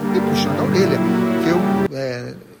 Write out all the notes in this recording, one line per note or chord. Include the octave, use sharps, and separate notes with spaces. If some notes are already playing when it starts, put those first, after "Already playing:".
Already playing: G2 D3 G3 A#3
A#2 F#3 A#3 E4
F#4
F#2 C#3 G3 G4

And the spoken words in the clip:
E puxando a orelha. Porque eu, é,